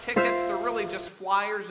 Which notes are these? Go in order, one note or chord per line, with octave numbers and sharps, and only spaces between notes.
F4 C5 E5 F5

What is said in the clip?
tickets. They're really just flyers